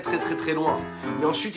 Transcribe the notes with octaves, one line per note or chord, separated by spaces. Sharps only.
A#2 F4 A4
E4 G4 G#4
F2 G#4 E5
A2 C3 D4